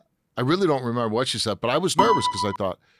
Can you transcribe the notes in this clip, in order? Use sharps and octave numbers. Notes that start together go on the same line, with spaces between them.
B5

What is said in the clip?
I really don't remember what she said, but I was nervous because I thought